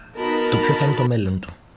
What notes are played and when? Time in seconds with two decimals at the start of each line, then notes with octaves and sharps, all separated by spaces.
0.15 B3 D#4 F#4 A#4 A5 B5